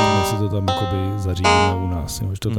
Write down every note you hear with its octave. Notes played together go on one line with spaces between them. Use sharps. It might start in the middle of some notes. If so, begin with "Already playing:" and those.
Already playing: G3 D#4
C4
G#3 A#3